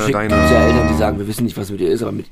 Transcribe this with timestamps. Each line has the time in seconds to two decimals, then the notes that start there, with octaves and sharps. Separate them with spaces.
0.30 D#2 D#5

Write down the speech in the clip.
es deine, ja Eltern, die sagen, wir wissen nicht, was mit ihr ist, aber mit